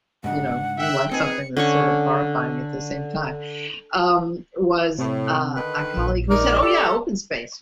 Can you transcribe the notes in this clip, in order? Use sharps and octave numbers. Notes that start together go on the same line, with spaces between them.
G#2 C#3 D4 F#5
E5 G5 F#6
C4 D#4 G#4 B4 C#7
D3 C#4 C#6
A2 C3
D3 D#3 B4
A#1
D#4 A#4 D5
G4 A4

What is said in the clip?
you know, you like something that's sort of horrifying at the same time, um, was uh, a colleague who said, "Oh yeah, open space.